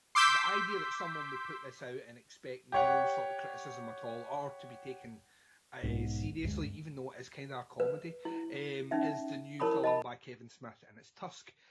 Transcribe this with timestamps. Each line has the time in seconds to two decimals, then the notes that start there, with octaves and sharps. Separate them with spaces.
0.15 C6 D6 E6 G6 B6
2.72 G4 C#5 F#5
5.83 B1 G#2
6.43 D2 G2 G#3
7.80 B4
8.25 E4
8.91 C#4 D#4 E5
9.60 E4 A#4 C#5 A5 B5 D#6
9.84 D#5 A5 B5